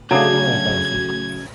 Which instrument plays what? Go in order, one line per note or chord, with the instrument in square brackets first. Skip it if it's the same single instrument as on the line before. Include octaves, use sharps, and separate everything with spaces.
[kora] C#3 [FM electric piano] F#3 A3 [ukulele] D4 G#4 A#5 [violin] G#6